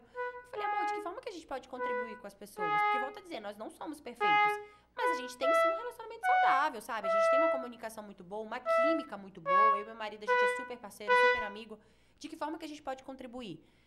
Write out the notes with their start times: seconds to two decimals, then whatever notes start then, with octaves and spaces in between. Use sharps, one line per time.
0.16 B4
0.57 G#4
1.78 B4
2.60 G#4
4.21 G#4
5.02 B4
5.43 E5
6.24 F#5
7.05 E5
8.66 E5
9.47 C#5
10.28 B4
11.09 B4